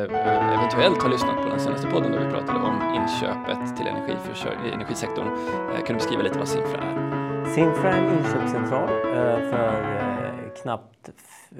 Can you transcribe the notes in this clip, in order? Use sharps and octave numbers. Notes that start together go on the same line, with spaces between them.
A3 F#5
A2 F#5
A5
A2
E4 B5
B2
B5
A3
B2 C#6
C#4 B5
C#4
C#3
C#3
E4
C#4
C#3
C#3
B3 C#6
E3 B5
E4 B5
E2 A5
B2
B3
B3
B2
E4 A5
C#4
F#3
F#3
C#2
C#2
C#2
E3
E4 A4
B3
B4
E4
B4
F#3
E4 C#5
E4
A4
E3 B4
C#4
C#3 A4
A3 A4
C#3
E4
C#3
C#3
A3
E4
A3 B4
C#3
E4
C#3
A2
B3
A2
A2
A3 C#5
E4
A3
C#4
C#2
C#2
C#2
B3
B2